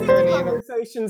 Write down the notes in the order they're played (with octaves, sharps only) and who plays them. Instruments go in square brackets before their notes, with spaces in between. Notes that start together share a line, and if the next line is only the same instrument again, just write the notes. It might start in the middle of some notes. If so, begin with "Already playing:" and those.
Already playing: [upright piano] E2 B2 G#3 B3 E4
[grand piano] C5